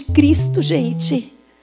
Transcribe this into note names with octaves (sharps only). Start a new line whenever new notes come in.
F2
G2
F2
C3
D3
E3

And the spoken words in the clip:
Cristo, gente.